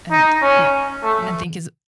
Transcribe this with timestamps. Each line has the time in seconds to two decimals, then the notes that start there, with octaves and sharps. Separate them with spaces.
0.11 D#4
0.42 C#4
1.03 A3